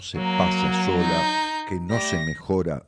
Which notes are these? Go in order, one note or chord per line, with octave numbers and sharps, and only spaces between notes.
F#3 A#3
D#4 G6
G3 A3 G4 A#6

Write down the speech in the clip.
se pasa sola, que no se mejora